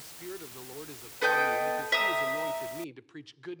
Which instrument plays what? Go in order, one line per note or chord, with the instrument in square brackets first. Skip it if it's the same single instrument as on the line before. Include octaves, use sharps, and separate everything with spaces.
[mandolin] B3 A4 D#5 G5
E5 A#5 D#6